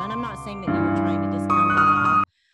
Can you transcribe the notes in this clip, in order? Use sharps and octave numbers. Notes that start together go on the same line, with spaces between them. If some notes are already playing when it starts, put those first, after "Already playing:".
Already playing: C#2 B2 C6 D6
G2 E3
C#6 D#6
F#6
D#6 F6
D#6 F6